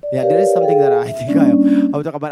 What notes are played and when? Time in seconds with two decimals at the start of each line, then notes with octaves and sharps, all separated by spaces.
0.03 D5
0.23 G4 A#4 B4 C#5 D5 F5
0.61 G#4 A4 F5 G5
1.07 E5
1.28 G3 A#3 C#4 D4 D5